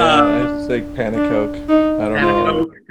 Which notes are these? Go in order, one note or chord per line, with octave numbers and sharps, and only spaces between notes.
D4
D4
D#4
F4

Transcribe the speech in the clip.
Uh, I just like Panicoke. I don't know.